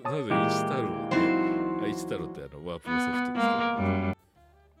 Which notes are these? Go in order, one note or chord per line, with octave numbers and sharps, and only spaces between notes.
C#5 A5 D#6
A#2 E3 G#3 A#3 G4
F#3 C4 D#4 E4 F#4 C5
B3
G#3 A#3
F#2 G3